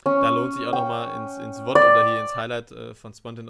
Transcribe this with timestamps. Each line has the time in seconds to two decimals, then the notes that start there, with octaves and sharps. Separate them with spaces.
0.06 C#4
0.73 G5
1.75 D5